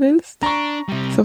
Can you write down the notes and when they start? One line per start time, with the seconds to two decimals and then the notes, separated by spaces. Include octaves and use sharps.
0.43 D4 A#5 C#6
0.89 C3 G3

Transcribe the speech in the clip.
willst? So